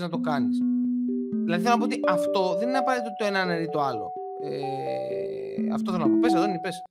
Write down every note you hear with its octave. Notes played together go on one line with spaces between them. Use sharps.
B3
B3
B3
B3
G4
A3
G4
D4
D5
G4
D5
F#5
F#5
D5
A4
F#5
F#5
G4
G4
G5
D5
G4
G4
A3
A3
E4
F#5
F#5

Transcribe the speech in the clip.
να το κάνεις. Δηλαδή θέλω να πω ότι αυτό δεν είναι απαραίτητο το ένα αναιρεί το άλλο. Ε, αυτό θέλω να πω. Πες, Αντώνη, πες,